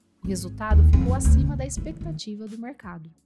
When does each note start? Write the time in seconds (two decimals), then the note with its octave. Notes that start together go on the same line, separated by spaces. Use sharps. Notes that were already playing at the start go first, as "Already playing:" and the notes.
0.24 G#1
0.71 D#2
0.93 F2
1.08 F2
1.25 D2
1.41 B2
1.77 E3
2.01 D#3